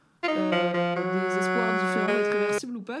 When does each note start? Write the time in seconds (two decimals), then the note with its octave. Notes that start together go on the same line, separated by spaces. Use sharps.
0.23 F4
0.28 D#4
0.52 F3
0.74 F3
0.96 F#3
2.08 G#3